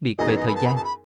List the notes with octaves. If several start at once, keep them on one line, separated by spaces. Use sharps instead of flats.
F#2 E3 B3 D#4 G#4 D#5
C#5
D#5
B5
A5
B5
A5
B5